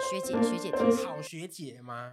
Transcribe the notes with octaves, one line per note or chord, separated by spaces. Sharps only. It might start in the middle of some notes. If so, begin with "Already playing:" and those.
Already playing: C5
C4
A#3 D4
C4 C5
A#3
C4